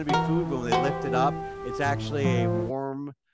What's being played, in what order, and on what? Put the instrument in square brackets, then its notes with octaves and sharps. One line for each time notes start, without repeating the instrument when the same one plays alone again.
[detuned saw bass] E3 [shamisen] F#4 A#4
[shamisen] F#4 C5 [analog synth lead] G4
[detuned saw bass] A2
[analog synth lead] F3